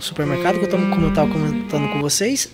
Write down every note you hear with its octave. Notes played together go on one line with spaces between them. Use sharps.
F3
G3
A#3
G#3